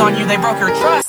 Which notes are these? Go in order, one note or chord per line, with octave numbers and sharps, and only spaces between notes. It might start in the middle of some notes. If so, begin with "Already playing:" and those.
Already playing: C#3 E3 G3 A#3 C#4 G4
A#4
B4